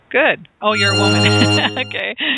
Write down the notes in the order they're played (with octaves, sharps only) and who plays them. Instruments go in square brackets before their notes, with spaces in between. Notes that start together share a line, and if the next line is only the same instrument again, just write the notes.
[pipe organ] G#2 F6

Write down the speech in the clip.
Good. Oh, you're a woman. okay.